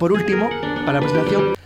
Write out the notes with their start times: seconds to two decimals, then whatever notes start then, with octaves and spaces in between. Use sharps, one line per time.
0.14 G#4
0.32 A#4
0.51 F#5
0.63 D4
0.76 D4
1.01 B4
1.15 G4
1.26 G3
1.39 G3